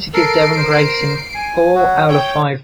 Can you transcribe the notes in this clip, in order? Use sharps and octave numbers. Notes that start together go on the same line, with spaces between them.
A4 A#4 C7 D7
A#4 C5
G#5
F#3 F#4
C#5 G5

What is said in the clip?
to give Devin Grayson four out of five